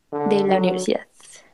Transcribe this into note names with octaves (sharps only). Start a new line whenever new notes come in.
D3
F#3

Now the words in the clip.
de la universidad.